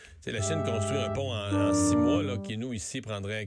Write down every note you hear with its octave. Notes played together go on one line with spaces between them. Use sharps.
G2 G#3 G4 E5
F2 D4 A#4 D5
G2 G3